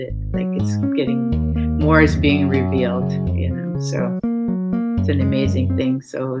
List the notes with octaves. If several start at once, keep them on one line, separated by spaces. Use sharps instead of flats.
G#1
F#3
G#2
C#4
A#3
D#2
A#3
D#2
F#2
F#2
F#2
F#2
C#3
F2
F3
C#3
F#3
A#3
F#3
A#3
F#2
G#3
F#2
C4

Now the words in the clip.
it. Like it's getting more is being revealed, you know. So it's an amazing thing. So